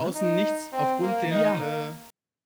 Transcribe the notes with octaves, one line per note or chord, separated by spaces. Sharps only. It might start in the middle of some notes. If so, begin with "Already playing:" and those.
D#4
C4
A#3
D#4
A#3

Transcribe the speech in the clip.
außen nichts aufgrund der, ja. äh,